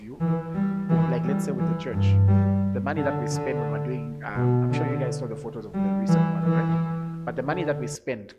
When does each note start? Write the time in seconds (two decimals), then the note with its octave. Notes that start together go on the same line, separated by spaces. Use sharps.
0.20 E3
0.54 G3
0.89 E3
1.24 G3
1.59 E3
1.93 G2
2.28 G3
2.97 D3
3.32 D3
4.35 B2
4.70 D3
5.74 G3
6.09 E3
6.43 E3
7.47 D3